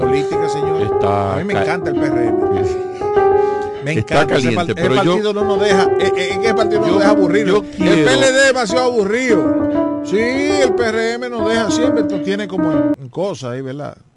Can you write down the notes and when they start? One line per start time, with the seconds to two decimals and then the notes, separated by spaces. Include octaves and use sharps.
0.02 G4
0.32 G#4
0.63 G4
0.81 G4
0.92 G#4
1.52 G4
1.82 F4
1.97 D#4
2.12 F4
2.27 F#4
2.42 G4
2.56 F#4
3.01 G#4
3.16 G4
3.31 G#4
4.21 G4
4.81 G#4
5.41 G4
5.56 G#4
5.71 G4
5.85 F#4
6.01 G4
6.30 G4
6.45 G4
6.61 F4
6.75 E4
6.91 D#4
7.05 D4
7.80 D#4
8.70 E4
9.29 D#4
9.45 D4
9.60 D4
9.75 E4
10.19 E4
10.35 F#4
10.50 G4
10.64 F#4
10.79 F#4
11.39 E4
11.54 E4
11.69 D#4
11.83 D4
12.58 D#4
12.73 D4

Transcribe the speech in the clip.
Política, señor. Está a mí me encanta el PRM. Me encanta. Caliente, ese, partido no nos deja, es, que el partido no nos deja aburrir. el PLD es demasiado aburrido. Sí, el PRM nos deja siempre, nos tiene como en, en cosas ahí, ¿verdad?